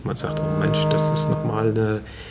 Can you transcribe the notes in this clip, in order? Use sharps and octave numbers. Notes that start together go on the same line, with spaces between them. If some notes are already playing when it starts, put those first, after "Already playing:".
D#3 G#3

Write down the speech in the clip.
Man sagt, oh Mensch, das ist nochmal eine,